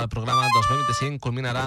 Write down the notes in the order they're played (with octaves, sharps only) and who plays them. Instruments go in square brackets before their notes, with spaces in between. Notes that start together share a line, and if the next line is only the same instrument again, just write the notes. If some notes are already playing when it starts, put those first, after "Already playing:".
[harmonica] D6
G#5
C6
D5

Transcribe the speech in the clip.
el programa 2025 culminarà